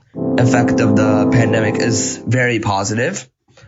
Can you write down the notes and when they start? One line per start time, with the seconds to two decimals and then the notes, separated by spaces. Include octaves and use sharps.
0.17 G2 C3 E3 A3 B3 C4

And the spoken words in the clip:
effect of the pandemic is very positive,